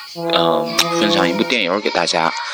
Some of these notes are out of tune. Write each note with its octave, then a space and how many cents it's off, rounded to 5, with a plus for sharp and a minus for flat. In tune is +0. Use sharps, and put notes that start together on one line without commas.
E3 +25
E3 +40